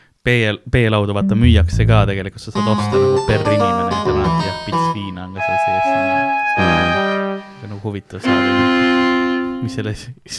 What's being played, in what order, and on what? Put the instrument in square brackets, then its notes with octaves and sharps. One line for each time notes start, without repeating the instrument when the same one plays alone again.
[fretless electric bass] G3
E2
A1
[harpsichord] G#3
G#2
C3
A5
D#3
D4
A#3
G#3
D2
E3
D#4
E3
[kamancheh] E5 [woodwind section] G#5
[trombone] C#4
[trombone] G2 [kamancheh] D#5 G5
[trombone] G3
[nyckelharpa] C4 F4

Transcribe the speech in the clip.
B, B-lauda, vaata müüakse ka tegelikult, sa saad osta nagu per inimene ja seal alati jah, pits viina on ka seal sees ja niimoodi. Mhm. aga nagu huvitav saada, noh, mis selles